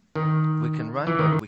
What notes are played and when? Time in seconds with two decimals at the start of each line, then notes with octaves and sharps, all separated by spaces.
0.15 D#3
1.07 E3
1.19 D#3